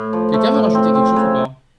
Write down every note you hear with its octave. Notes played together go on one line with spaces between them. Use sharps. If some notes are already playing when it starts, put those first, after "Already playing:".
Already playing: A2
F3
A3
A2
C4
C4
C#3